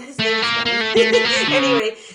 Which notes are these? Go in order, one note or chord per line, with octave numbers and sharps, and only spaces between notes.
A3
A#3
A#3
A3
A3
A3
A#3
A3
D3
C#3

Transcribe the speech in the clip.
His name is Ben. anyway,